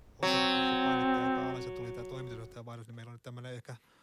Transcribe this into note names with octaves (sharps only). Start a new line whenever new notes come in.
F#3 C4